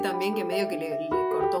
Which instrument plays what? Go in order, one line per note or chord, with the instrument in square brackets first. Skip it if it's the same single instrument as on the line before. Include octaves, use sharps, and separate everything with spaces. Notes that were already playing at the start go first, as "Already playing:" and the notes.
Already playing: [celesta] D4 [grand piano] G4
[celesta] B5
A4
E5
D4
E5
[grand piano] F#4 [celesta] B5
[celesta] A4
[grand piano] G4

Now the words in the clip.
también que medio que le, le cortó